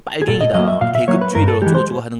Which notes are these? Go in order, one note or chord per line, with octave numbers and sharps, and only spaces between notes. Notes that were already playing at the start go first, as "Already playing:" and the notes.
G#4
A#2 A4
D#5
F#3 A#3 D#5
E5
A#2 F5
E5
F#3 A#3 C#5
B4
G2 A#4
A4
E3 G#3 G4
C5